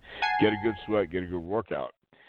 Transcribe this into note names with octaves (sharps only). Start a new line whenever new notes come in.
F#5 G#5 A5 G#6 C7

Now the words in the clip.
get a good sweat, get a good workout.